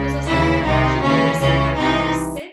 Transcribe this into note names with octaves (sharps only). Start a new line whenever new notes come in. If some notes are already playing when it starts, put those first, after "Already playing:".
Already playing: C#2 C#3
D#2 C#3 E3 E4
C2 C3 D#3 D#4
D#2 C#3 E3 C#4
C#2 C#3 E3 C#4
C2 C3 E3 D#4